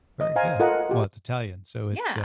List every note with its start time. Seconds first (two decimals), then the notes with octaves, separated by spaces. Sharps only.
0.21 D#5
0.36 C5 F5 G#5 A#5
0.60 F4 A4 A#4 D#5 F#5
0.89 F4 G4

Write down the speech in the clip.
Very good. Well, it's Italian, so it's Yeah.